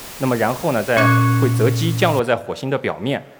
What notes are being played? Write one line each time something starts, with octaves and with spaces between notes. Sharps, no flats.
A#2 C#4 F#6 G#6